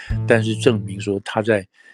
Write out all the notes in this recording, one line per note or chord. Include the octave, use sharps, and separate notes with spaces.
A2 F3